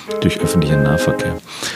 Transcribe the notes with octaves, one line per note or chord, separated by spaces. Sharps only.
G#3 A4
C4 D#4 G#4 A4
G#3 C5
C4 D#4 G#4
C5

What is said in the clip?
durch öffentlichen Nahverkehr.